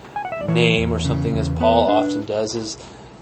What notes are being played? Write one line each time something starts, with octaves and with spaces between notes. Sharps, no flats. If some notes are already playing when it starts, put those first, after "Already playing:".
G#5
F#5
E5
D5
E3 C#5
E2
C#3
E2
B3 B4
D4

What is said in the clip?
name or something as Paul often does, is